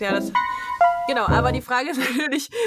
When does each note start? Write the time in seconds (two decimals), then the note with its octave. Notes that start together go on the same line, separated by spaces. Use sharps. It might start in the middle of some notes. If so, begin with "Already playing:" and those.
0.09 F#3 G#3 C4 E4
0.35 B5 C6 F#6 A#6 C#7
0.81 F5 B5
1.28 D#2 G#2 C#3 B3 D#4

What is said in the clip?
Ja, das. Genau, aber die Frage ist natürlich,